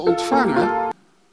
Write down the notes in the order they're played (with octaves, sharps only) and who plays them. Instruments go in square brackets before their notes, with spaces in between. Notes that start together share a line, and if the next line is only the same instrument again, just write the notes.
[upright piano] F4 [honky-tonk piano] A4
[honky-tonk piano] A#3
[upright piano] G4
[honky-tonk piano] F4
[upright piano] A4